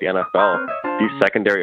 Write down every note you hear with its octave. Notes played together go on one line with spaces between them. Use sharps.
D#6
A#5 C6 D#6 F6 G6
C4 B4 C#5 F6
C#5 D#5 E5
D4 F4 C5 A5
C#3 A#5 D#6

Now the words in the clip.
the NFL, these secondary